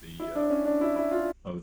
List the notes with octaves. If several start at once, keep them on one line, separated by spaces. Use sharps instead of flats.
E4
D4
C#4
D4
E4
E4
F4